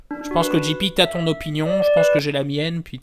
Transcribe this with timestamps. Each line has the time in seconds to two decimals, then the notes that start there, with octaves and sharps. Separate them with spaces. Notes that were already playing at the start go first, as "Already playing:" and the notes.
0.11 D4
0.21 D4
0.31 F#4
0.41 B4
1.04 E5
1.66 D5
1.82 D5
1.97 B4